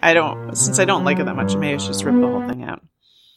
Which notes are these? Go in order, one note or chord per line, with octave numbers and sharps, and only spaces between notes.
A#2
C3
F#3
G2
G2
B3